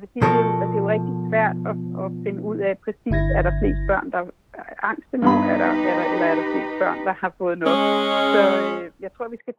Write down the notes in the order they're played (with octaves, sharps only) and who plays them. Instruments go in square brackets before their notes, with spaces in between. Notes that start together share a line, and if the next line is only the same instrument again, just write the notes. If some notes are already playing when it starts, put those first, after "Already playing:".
[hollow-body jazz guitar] B2 F3 A4 A#4 C#5
[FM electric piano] G1 D3 E4 G#6 A#6
[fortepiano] G2 B3 B5 [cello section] D#4 G4 B4
[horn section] G#3 C#4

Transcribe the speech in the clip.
vil sige, det er jo, at det er jo rigtig svært at, at finde ud af præcis, er der flest børn, der er angste nu, er der, er der, eller er der flest børn, der har fået nok. Så øh, jeg tror, vi skal